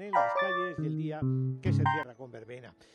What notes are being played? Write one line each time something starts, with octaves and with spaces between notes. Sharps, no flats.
D5 F5 G5 A#5 B5
C#5 D6 A6
D#3
C3
G#2 C#3
G5 A#5 C6 G6